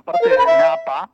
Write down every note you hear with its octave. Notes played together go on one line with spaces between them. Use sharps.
F5
A#4
C5
B5
E5